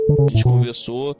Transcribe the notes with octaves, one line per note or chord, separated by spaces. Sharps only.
D3
C#3
A2
B2